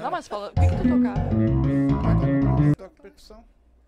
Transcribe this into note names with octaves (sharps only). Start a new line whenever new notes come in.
F2
D#1
B3
F#1
A2
C2
C#3
C#2
A1
C#3
C2
D3